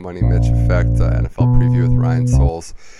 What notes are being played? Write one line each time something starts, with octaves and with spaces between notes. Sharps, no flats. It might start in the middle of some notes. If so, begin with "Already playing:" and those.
A#1
B2
C2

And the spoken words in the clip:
Money Mitch effect uh, NFL preview with Ryan Souls.